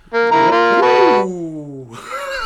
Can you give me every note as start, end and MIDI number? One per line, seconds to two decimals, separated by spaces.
0.14 0.29 58
0.32 0.49 58
0.32 0.49 64
0.32 0.49 82
0.51 0.77 58
0.51 0.77 65
0.82 1.18 66
0.82 1.18 71
0.82 1.18 81